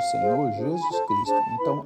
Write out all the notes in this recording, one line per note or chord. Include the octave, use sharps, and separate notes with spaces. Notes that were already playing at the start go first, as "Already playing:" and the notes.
Already playing: F5
F4 G#4 C5
D4 G#4 C5
G#5
B5
F4 A4 C5 A5
B5
D4 G#4 C5 A5
E4 B4 B5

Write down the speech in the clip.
Senhor Jesus Cristo. Então,